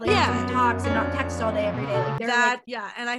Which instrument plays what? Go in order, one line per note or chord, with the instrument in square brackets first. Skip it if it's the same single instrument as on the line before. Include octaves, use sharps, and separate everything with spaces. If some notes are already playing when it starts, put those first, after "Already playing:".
[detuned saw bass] F#2 [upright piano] B3
[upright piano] B3
B3
C#4
[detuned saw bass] F2 [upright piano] D4
[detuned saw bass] B2
C#3
[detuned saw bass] B2 [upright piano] A4
[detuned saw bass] C#3